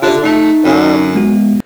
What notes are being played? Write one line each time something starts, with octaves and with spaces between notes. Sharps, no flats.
D3 F4 G4 E5
A3 D#4
F#2
G#3 B3 F#4